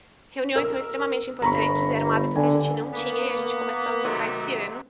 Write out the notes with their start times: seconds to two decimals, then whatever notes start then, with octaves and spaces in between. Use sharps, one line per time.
0.56 A#4 E6
1.42 G1 A#5 B5 C#6
2.36 D3 G#5
2.94 A#3 B3
4.04 C3 D#3 F#3 A3